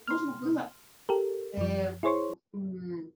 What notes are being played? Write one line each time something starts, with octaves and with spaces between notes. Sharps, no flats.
C6 F6
G4 A4 A#4
F#2 F3
E4 G#4 C5 C#5 C6 C#6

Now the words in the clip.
нужно было э,